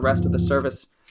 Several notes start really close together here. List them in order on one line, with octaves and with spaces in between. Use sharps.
E2 G#2 F3 C#3